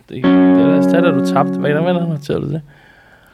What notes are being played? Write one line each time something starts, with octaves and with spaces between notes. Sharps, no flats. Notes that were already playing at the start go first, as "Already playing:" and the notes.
F#3 C#4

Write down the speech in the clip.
det, lad os tage du tabt. Hvordan håndterer du det?